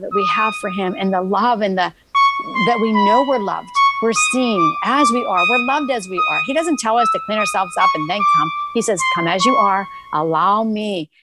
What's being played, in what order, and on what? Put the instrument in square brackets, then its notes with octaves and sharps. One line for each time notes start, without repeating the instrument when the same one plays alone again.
[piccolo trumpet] D#6
C#6
C6
B5
C#6
D#6
D6
D6
D#6
D#6
E6
D#6
C#6
D6
C6
C#6